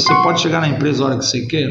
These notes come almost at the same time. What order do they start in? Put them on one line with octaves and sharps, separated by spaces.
C6 F#5 C#6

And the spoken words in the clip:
Você pode chegar na empresa a hora que você quer?